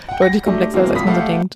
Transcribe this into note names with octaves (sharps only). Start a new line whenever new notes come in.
F#5 G5
A#6
F#3 G3 A3 D4
B2 E3 F#3 G#3 A#3 C4
A#1 D4 F4 B5 D#6 B6
G3 A3 G4 A4 F5 F#5